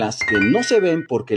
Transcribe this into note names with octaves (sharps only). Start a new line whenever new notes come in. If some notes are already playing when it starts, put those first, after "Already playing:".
C7
A#6
F#6
D7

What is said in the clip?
las que no se ven, porque